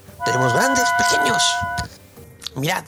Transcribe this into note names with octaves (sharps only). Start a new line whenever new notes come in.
F5 B5 F#6